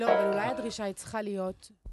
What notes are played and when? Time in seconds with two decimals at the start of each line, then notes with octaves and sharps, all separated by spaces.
0.07 E4 A#4 D#5 F#5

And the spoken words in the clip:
לא, אבל אולי הדרישה היא צריכה להיות